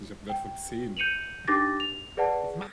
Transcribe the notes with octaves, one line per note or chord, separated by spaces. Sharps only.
G5
G6 C#7 D#7 F7 F#7
D4 D#4 G4 D6 A6 A#6
F7
G#4 B4 D5 F#5 A5